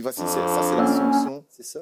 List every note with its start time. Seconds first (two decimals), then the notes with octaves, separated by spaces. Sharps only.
0.18 F2 D4
0.78 A#3 C#4 E6